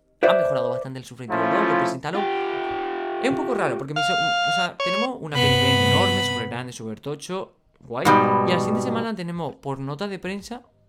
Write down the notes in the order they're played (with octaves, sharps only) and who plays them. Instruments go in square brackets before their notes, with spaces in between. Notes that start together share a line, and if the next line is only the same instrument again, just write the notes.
[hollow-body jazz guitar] B4 C5 D5 E5
[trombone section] F3 A3 C#4 E4 F4
[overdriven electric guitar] F4 G4
[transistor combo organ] F5
C#5
[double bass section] G2 C3 [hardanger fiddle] B3 B5
[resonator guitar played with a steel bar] G#2 B2 G3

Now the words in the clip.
ha mejorado bastante el Surface Duo 2, lo presentaron es un poco raro, porque o sea, tenemos una peli Ben enorme, súper grande, súper tocho, guay. Y a la siguiente semana tenemos por nota de prensa,